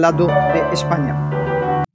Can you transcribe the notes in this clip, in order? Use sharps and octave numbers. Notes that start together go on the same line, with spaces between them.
D2
D5 F#5
D3 D5
C5 E5
D3
D2
E2 G4 B4
G4 B4
D3 F#4